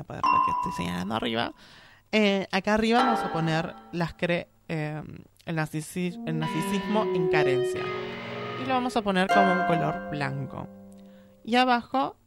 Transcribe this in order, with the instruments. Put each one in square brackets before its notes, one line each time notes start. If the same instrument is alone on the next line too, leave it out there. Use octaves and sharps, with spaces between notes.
[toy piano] B5 C6
[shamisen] A3 C#4 G4
[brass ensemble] A#3
[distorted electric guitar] F#3 B5 [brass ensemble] G3
[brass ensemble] F#4
[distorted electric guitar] D#5
[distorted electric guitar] B1 G#4 [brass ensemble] A#2 F#3
[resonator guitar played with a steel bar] G2 C5 F5